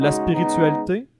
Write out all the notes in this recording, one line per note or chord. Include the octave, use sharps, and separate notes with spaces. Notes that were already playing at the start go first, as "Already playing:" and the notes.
Already playing: C#3 G#3 D#4 F#4
C#3 G#3 B3 D#4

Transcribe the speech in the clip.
la spiritualité,